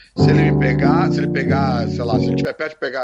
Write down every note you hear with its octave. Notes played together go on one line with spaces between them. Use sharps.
D2 D3 G3 C4
F2 D3 F3 A#3 D4
F#2 D3 F#3 A3
C#2 C#3 F#3 A#3 C#4